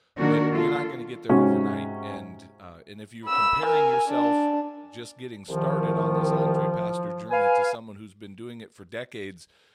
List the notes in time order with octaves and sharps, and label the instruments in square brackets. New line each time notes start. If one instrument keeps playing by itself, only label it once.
[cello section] D#3 A#3 D4 F#4 A#4
F4 A4
[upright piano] G#2 C3 C#4 F#4
[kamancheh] B5 E6
A#4 G#5
D4
[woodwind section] C2 D#3 [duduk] F3
[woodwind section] B4 F5 G#5